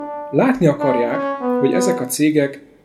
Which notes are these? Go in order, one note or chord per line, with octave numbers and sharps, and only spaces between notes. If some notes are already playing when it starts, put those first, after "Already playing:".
Already playing: D4
D4
C#4
B3
B3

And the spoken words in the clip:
látni akarják, hogy ezek a cégek